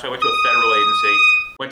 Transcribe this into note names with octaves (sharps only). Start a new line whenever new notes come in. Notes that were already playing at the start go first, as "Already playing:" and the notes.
D#6